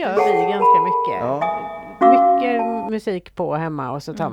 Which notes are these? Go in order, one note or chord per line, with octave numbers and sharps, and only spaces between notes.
G#4 A4 C#5 F#5 G5 A5
A#4 A5 B5
E5 G#5 D#6
C#4 F#4 F5 D6 E6
A5